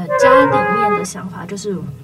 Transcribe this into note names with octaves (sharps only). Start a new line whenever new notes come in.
C5 D5
B4 C#5
C5
A#4
G#4
G#4